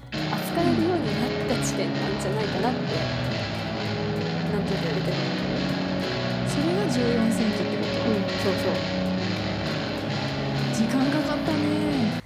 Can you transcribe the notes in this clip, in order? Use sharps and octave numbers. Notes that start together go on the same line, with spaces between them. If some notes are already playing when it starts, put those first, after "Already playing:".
D#3 F#3 A3 D#4
G#2 D#3 A3
E2 C#3 G#3 D#4
C#3 G#3 C#4 E4
C#3 G#3 D#4
F#2 C#3 E3 G#3 B3
E2 B2 A3 E4
G#2 E3 A3 E4
A2 E3 G#3
F#2 E3 B3
C#3 E3 A3
C#3 F#3 B3 D#4
F#2 D#3 F#3 C#4 E4
B2 F#3 A3 E4
E2 C#3 F#3 B3 E4
A2 F#3 C#4
A2 G#3 C#4 E4
A2 F#3 C#4
G#2 F#3 C#4 E4
F#2 D#3 F#3 C#4
G#2 D#3 F#3 A3 E4
G#2 D#3 A3 C#4
C#3 G#3 C#4 E4
C#3 G#3 B3
D#3 A3 C#4
G#2 E3 G#3 D#4
A2 E3 B3 E4